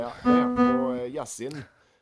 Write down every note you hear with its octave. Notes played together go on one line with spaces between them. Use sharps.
B3
B3